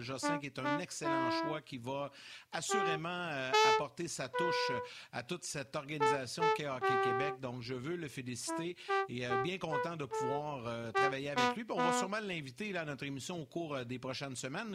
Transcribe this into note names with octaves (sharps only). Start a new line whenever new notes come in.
D4
D4
E4
G4
A4
B4
A4
A4
G4
E4
G4
G4
B4
A4
G4
B3
B3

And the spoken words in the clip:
Jocelyn qui est un excellent choix qui va assurément euh, apporter sa touche euh, à toute cette organisation qu'est Hockey Québec. Donc, je veux le féliciter et euh, bien content de pouvoir euh, travailler avec lui. Puis on va sûrement l'inviter à notre émission au cours des prochaines semaines.